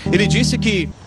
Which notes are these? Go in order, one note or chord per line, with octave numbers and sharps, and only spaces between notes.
D#2 G3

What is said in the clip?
Ele disse que